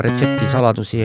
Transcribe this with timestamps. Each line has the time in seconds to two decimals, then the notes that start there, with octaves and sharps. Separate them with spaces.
0.09 B2
0.24 C#3 C#4
0.38 C#3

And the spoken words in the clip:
retseptisaladusi